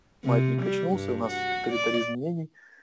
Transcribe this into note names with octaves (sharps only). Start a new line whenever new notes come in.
C3
G3
G2
F#4
D5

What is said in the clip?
маятник качнулся, у нас тоталитаризм мнений,